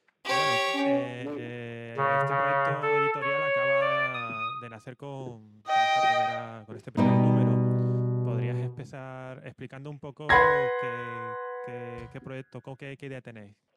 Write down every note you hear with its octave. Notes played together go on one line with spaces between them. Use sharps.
G4 C#5
C#4
C#3
C#3
A4
C#5
D5
D#6
D#5 G5
B2 G3 D#4
B4 F#5 B5 C6 G#6 A#6